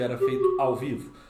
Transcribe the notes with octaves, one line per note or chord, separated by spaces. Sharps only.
G4
F#4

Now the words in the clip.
era feito ao vivo.